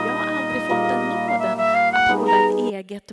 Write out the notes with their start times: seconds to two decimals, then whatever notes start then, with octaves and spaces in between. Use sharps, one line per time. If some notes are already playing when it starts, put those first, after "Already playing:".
Already playing: A#2 G3 D#4 D#5
0.69 A#2 G3 A#3
1.28 F5
1.39 E5
1.57 E5
1.74 F5
1.92 F#5
2.09 G3 B3 D#4 G#4
2.26 A#5